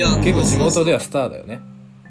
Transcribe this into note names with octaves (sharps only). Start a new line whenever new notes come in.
G1 G#2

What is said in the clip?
結構地元ではスターだよね。